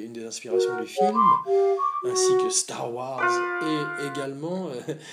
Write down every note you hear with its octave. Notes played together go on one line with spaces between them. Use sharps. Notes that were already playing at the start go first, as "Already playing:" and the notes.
F#4 A#4
G#4 C#5 F#5
B5 C6 D6
G4 F5
C#6 D6
F#4
F4 B4 D6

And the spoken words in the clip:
une des inspirations du film, ainsi que Star Wars, et également, euh,